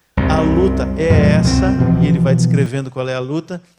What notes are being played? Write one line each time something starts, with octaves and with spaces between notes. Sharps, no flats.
C2 F#2 C3
F#2 B2 F3 G#3
C2 C4
B2 E3 F3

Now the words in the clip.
A luta é essa, e ele vai descrevendo qual é a luta